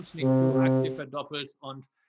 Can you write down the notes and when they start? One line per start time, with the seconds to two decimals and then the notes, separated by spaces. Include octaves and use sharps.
0.22 C3
0.52 C3